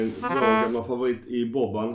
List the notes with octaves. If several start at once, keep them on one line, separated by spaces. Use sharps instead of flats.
B3
F3
C#4
A3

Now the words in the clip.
Eh, vår gamla favorit i Bobban.